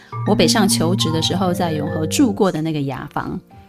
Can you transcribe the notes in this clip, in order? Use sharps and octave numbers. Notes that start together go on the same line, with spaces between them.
A#2 D6
A#3
A#3
A#3
A#2
A#2
G2 C6
A#5
G2
G5
G3 F5
G3 D5
C5
G2
A#4
G3 C5
G2 A#4
G3
G3